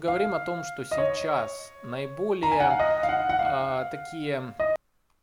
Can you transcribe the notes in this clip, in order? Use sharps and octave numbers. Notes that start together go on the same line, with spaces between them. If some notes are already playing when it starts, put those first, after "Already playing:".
F5
D#5
C#5
A#5
G#5
F#5
F5
D#5
F5
F#5
F#5
F5
D#5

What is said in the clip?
говорим о том, что сейчас наиболее такие